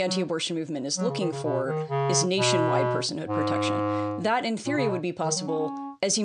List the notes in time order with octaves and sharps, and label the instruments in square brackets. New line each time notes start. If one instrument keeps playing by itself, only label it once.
[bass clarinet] F#3
F#3
C#3
D#3
C#3
B2
D#3
C#3
B2
G#2
A#2
C#3
B2
D#3
F#3
C#4
C#4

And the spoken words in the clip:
anti abortion movement is looking for is nationwide personhood protection. That, in theory, would be possible, as you